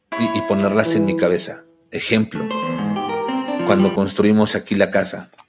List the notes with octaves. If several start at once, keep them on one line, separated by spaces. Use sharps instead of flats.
E4 C#5
E3
A3
C5
E2
G#2
G4
A#4
C4
D4
F3
G3